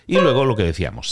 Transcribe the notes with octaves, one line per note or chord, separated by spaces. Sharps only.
C5 C#5